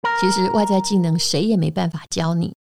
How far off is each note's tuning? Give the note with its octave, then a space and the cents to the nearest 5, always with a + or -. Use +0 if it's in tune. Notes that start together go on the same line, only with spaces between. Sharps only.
A#4 +0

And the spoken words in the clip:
其实外在技能谁也没办法教你。